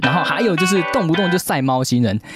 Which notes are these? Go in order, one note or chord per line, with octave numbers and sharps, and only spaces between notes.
C4 B4 D5 E5 G5
F#4
D4 G4 B4 C#5
B3 F4 B4 G5